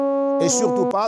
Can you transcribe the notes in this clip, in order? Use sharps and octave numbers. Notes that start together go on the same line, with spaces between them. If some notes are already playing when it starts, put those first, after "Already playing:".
Already playing: C#4
B3